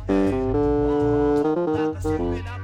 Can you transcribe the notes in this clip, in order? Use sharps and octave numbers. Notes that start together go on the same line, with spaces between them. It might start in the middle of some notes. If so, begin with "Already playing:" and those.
G2
C3
D3
D#3
F3
D#3
D#3
D#3
F2